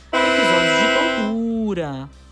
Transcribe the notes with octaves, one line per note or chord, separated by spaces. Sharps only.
C4 E4 B4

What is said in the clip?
episódios de tontura,